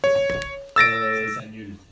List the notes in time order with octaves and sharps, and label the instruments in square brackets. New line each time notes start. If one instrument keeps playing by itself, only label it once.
[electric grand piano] C#5
E6 A6 A#6 D7